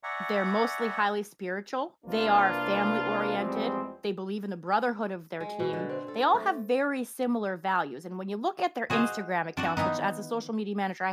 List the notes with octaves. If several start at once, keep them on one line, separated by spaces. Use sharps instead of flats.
D5 E5 F#5 G#5 A#5 C#6
C2 C3 A#3 D4 F4 B4
E2 F3 G3 G#3 C4
G#3
B2
D3
C4
A4
A3
F#4 G#4 C5 D#5 F5
D4 F#4 F#5
D#3 E3 B3 D#4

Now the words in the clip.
they're mostly highly spiritual. They are family oriented. They believe in the brotherhood of their team. They all have very similar values. And when you look at their Instagram accounts, which as a social media manager, I